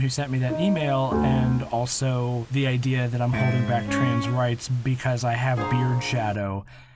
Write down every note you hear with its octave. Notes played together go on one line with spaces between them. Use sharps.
D#4
D2
G#2 E5
C#4
A#1 G#4 C5 A#5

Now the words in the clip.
who sent me that email and also the idea that I'm holding back trans rights because I have beard shadow